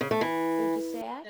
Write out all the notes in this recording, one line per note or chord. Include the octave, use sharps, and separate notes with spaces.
C#3
A3
E3